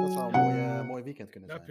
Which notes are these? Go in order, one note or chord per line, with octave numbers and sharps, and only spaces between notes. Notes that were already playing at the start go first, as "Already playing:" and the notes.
Already playing: F#3 G#5
C3 F#5